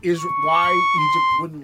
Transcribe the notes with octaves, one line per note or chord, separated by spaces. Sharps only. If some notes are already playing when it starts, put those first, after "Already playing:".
C#6
C6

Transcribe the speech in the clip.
is why Egypt wouldn't